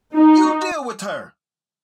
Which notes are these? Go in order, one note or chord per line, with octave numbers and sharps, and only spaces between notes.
D#4